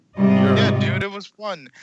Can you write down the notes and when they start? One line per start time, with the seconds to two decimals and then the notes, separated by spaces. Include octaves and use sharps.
0.17 G#2 C3 G3 F4 D#5